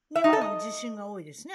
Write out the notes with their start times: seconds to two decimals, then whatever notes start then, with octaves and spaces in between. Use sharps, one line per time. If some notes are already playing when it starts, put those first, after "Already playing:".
0.16 E5
0.24 D#4
0.33 A4
0.41 D#5